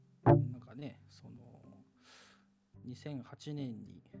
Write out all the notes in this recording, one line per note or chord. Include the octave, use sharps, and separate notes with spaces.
A#1 A#2 D3